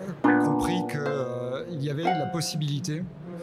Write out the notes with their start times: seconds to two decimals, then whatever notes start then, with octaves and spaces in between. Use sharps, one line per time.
0.24 A#2 B3 D4
1.06 C5 F5
2.03 C5 F5 F#5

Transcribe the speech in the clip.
compris qu'il y avait la possibilité